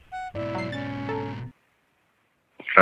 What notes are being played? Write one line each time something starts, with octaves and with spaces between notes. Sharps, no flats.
F#5
G#2 B2 E4 D5
F#3 C7
C#4 A6
A4 A#5